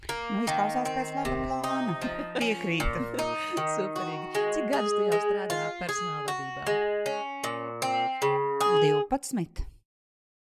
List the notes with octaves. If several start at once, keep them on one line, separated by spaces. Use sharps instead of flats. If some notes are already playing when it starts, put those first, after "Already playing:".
A#3
D#3
C4
C3
D#4
F3
C#4
A#2
D#4
D#3
F#4
G#3
G#4
G#3
F4
G#4
F#4
G#3
C#4
A#2
C4
C#3
G#4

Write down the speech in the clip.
Nu, izklausās pēc laba plāna. Piekrītu. Superīgi. Cik gadus tu jau strādā personāla vadībā? 12.